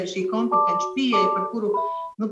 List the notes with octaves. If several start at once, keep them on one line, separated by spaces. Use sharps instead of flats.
F#4
D5 A5 D6
F#4
D5 A5 D6
A4
E5 B5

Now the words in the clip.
šī kompetenci pieeja, par kuru Nu,